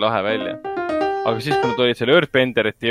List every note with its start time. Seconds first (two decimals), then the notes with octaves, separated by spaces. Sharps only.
0.29 C4
0.40 D#4
0.64 G4
0.77 F4
0.89 D#4
1.01 G4
1.51 G4
1.63 A#4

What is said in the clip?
lahe välja aga siis, kui nad olid seal Earthbenderite